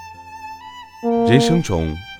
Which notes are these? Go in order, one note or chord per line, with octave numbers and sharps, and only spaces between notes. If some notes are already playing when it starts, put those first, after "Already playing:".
A#3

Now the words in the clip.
人生中，